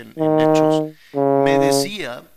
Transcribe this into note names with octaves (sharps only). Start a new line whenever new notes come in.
D#3
C#3